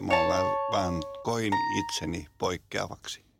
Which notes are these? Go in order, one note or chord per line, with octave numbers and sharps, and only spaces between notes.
C#5 A5
A#5